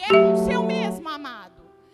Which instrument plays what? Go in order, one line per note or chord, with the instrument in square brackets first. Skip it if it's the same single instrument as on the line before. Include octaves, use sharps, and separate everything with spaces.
[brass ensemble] F#3 A3 [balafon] G4 E5